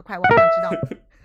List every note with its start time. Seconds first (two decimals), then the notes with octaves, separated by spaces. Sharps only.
0.24 F#5
0.31 A#4
0.37 E5